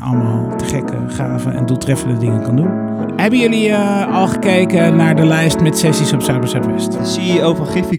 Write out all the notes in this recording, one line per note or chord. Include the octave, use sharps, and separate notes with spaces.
B2 F#3 A3 E4
B2 F#3 A3 E4
B2 F#3 B3 D#4
B2 F#3 B3 D#4
D#3 F#3 C#4 E4
D#3 F#3 C#4 E4
A2 G#3 C#4 E4
A2 G#3 C#4 E4
D#3 G#3 B3 E4
D#3 G#3 B3 E4
B2 A3 E4
B2 A3 E4
A2 F#3 C#4 E4
A2 F#3 C#4 E4
F#3 A3 C#4 E4
F#3 A3 C#4 E4
C#3 F#3 A3 D#4
C#3 F#3 A3 D#4
A2 F#3 B3 E4
A2 F#3 B3 E4
F#3 A3 C#4 E4
F#3 A3 C#4 E4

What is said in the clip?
allemaal te gekke, gave en doeltreffende dingen kan doen. Hebben jullie eh, al gekeken naar de lijst met sessies op bij Zuidwest? De CEO van Giffy